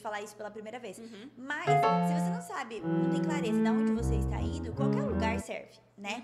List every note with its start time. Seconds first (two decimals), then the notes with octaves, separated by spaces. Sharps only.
1.67 D3 G#4 F5
1.83 F3 A4 C#5
2.82 E3 F#3
3.44 A3
3.99 C2
4.38 E2
4.74 C#3 G#3
5.10 E2 G3